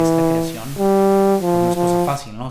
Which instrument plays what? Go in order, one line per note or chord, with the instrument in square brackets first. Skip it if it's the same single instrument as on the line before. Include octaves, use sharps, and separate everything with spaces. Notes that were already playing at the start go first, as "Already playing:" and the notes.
Already playing: [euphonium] E3
G3
F3
F3